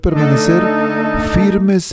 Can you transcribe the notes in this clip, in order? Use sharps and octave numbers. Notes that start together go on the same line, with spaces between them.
D3 A3 D4 D#4 A4 D#5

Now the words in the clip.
permanecer firmes